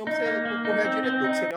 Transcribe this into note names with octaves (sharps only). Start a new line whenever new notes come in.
D#4
A#3
A#3
D#4
C4
C4
D#4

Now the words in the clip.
homem ser, concorrer a diretor, que seria